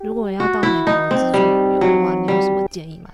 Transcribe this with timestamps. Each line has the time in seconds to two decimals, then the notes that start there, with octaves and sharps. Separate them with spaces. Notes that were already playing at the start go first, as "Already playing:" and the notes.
Already playing: G4
0.40 F#4
0.63 E4
0.87 D#4
1.11 C4
1.34 G3
1.81 F#3
2.28 G3